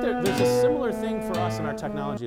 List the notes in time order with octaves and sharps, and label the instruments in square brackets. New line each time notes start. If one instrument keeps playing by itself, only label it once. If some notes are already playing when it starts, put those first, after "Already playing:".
Already playing: [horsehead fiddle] B3
[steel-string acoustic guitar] C#3
B2
[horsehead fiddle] A3
[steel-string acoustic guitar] A2
[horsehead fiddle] G#3